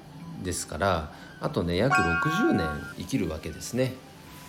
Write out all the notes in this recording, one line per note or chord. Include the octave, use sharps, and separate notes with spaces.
F#5 C#6 F6 G6 D#7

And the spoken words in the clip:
ですからあとね約60年生きるわけですね。